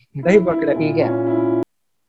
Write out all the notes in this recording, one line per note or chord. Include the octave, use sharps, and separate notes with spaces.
E4
E4
A#2
C#4
E4